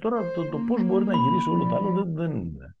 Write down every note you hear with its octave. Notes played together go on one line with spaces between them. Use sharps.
C5
A#3
B5
F3 G3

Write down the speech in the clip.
Τώρα το, το πώς μπορεί να γυρίσει όλο το άλλο δεν, δεν